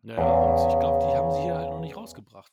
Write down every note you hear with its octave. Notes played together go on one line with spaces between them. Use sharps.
E2 C#3